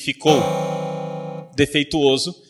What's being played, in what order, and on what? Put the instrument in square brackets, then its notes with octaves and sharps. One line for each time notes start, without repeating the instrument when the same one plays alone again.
[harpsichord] D#3 E3 F#3 C4